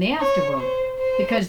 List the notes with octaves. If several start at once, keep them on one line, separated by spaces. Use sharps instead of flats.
C#5
C5
C5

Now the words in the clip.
the afterworld, because